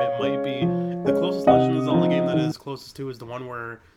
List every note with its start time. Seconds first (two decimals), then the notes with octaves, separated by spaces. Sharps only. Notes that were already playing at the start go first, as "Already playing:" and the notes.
Already playing: C#5 F5
0.19 G#3 C#4
0.62 F3
1.05 G#3 C#4
1.47 C3 D#5 F#5
1.90 F3 C4 D#4
2.34 D#3